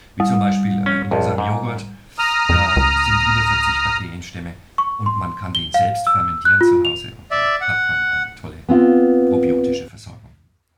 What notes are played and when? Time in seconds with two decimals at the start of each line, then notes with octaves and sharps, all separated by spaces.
0.20 G3
0.86 C#4
1.11 A#1 F2
1.38 G#2
2.18 A#5 D#6 F6
2.49 F2
2.76 C#2
4.78 C#6
5.06 C6
5.55 G7
5.74 F5
6.07 E6
6.45 F#6
6.61 F4
6.85 F7
7.31 D5 E5
7.61 F#5
8.69 B3 C4 F4